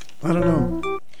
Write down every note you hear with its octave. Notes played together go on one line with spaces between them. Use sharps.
E4
A#1 F3 C#5
B3
E4
G4 D6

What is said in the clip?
I don't know.